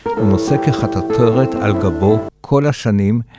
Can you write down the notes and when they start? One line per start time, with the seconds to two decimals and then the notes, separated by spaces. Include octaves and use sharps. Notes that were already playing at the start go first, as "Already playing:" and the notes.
0.06 A#4
0.17 A2 E3 G3 A4
0.47 G4
0.79 G4
1.10 A4
1.32 C4
1.56 C4
1.74 E4
1.78 D4
2.02 G2 D3 G3 D4
2.11 E4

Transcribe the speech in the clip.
הוא נושא כחטוטרת על גבו כל השנים